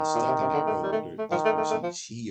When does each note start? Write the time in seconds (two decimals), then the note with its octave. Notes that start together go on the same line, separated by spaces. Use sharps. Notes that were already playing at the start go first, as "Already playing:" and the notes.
Already playing: D#3
0.15 A#2
0.27 C3
0.41 C3
0.54 D3
0.67 A3
0.83 G3
0.92 A3
1.19 A3
1.31 D#3 F3
1.45 A3
1.58 A3
1.70 A3
1.83 F3